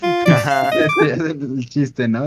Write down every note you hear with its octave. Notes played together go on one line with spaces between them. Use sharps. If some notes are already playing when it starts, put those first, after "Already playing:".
F4
D5
F5
D#5
D6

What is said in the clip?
Ajá. Este es el chiste, ¿no?